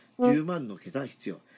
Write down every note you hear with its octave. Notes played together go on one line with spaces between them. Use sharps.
B3